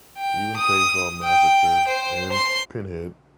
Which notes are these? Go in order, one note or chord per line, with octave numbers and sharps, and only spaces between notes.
G5
D#6
G5
C5
C6